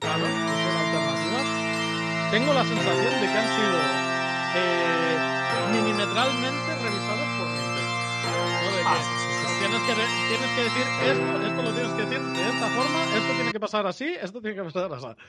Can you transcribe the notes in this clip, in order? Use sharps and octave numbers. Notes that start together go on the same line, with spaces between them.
A2 E3 A#5
D6
C6
D6
D6
E6
D6
C6
C6
C3 F3 A#5
A5
G5
E5
D6
E6
A#2 F3 E6
D6
D6
C6
E6
C6
D6
D6
A#2 F3 C6
A#5
D6
C6
D6
E6
D6
C6
A#5
C6
E6
C3 E3
D6
A#5
D6
C6
A#5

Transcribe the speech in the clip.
canon y ser alternativas, tengo la sensación de que han sido eh, minimetralmente revisadas por Nintendo. ¿No? De que Ah, sí, sí, sí, no. Tienes, que de- tienes que decir esto, esto lo tienes que decir de esta forma, esto tiene que pasar así, esto tiene que pasar así.